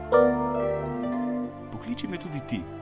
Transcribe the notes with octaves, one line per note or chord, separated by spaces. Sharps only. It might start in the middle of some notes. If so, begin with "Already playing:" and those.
B3 A#4 D5